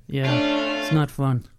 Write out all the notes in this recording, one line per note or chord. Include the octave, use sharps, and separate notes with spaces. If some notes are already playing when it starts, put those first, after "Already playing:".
A3 C#4 D4 F4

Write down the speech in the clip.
yeah. It's not fun.